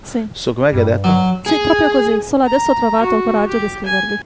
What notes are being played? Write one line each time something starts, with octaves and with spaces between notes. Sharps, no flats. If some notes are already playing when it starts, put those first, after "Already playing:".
G2
F#3
G#4
A#5
F#4
G4
G#5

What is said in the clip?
Sì. So, com'è che hai detto? Sì, proprio così. Solo adesso ho trovato il coraggio di scrivervi.